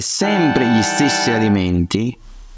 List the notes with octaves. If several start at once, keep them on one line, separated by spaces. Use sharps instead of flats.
D#3 E3 G3 F#5 G5 A5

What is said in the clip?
sempre gli stessi alimenti,